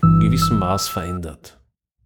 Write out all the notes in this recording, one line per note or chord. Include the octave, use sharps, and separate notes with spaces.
G1 G2 E3 E6
E6